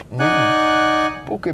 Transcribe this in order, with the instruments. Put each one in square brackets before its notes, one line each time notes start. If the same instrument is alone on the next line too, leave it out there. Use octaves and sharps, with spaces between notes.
[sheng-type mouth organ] D#4 D5 F#5 G#5 F#6